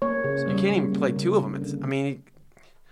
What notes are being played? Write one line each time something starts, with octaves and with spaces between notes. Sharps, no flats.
A#3 C#5
C#3
G3
C#3
A#3
C#3
A#3
D3